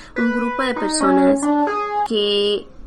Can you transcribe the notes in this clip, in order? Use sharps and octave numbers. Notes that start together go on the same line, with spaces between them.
B4
D#4
C#4
D4
G#4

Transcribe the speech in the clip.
un grupo de personas que